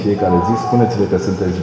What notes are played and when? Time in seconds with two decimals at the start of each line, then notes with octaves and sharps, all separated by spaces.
0.18 F#5
0.29 B5
0.41 G5
0.52 C#6
0.64 F#5